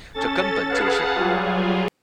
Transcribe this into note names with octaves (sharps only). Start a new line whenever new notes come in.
C#4 A4 A6
G#4 B4 F5 F#5 A5
F#3 G3 F4 G#4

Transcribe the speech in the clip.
这根本就是